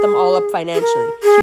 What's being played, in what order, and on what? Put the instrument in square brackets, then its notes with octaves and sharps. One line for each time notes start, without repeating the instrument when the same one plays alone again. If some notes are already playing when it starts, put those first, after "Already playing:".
Already playing: [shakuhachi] G#4
G#4
A#4
G#4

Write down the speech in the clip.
them all up financially. She